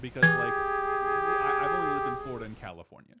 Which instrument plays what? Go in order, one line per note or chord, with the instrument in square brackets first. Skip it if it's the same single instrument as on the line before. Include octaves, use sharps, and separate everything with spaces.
[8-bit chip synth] E3 [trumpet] G4 [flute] G#4 [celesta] G#6